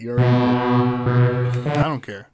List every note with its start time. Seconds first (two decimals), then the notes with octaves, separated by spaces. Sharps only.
0.18 B2
1.06 B2
1.66 D3